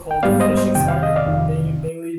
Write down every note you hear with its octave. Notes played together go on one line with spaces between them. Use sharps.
G5
G#2 G3 B3 D5 F5
C5 D#5
C5 D#5
F2 C3 D#3 G5
F5
D#5
D5 F5
F2 C3 D#3